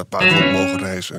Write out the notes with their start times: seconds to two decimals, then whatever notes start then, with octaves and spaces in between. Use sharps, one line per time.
0.21 F#3
0.31 E3
0.41 C#4